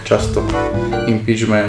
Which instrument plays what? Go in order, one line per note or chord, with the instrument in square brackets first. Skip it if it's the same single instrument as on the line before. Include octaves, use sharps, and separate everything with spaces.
[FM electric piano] G#1 C#2 A3
[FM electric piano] A1 G#2 E4 [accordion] B2 C5
[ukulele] D4 [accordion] F#4 A4 B4
[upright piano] G2 A#2 [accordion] B4
[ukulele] D4 A#4 G5 [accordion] F#6